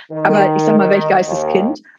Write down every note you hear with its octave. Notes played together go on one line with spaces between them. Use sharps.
D#3
D#3
D#2